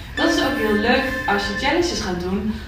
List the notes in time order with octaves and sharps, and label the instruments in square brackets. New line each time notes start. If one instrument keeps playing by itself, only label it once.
[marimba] D4 [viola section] C5 [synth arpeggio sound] A6